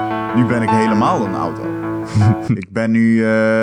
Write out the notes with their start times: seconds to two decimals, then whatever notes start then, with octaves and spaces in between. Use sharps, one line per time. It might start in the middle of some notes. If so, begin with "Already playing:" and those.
Already playing: A2 F#5
0.11 A3
0.29 A2
0.48 A2
0.68 A3 A5
0.87 A2
1.06 A2
1.25 A2
1.45 A2
1.63 E3
1.83 A2
2.02 A2
2.21 A2 F#5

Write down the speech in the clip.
Nu ben ik helemaal een auto. ik ben nu,